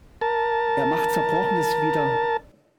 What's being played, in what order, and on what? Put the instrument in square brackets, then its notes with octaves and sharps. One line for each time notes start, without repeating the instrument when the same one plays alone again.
[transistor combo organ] A#4 A5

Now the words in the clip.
Er macht Zerbrochenes wieder,